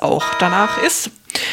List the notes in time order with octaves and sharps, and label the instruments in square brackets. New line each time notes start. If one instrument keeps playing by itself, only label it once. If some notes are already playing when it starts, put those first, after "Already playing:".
[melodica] E4 A#4 D#5 D#6